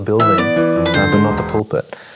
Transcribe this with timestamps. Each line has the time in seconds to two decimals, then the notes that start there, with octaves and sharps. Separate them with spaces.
0.19 E3 E5
0.38 B3 D5
0.56 E3
0.76 F2
0.86 B4
0.94 D3 C5
1.12 G#3
1.31 E1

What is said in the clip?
building, uh, but not the pulpit.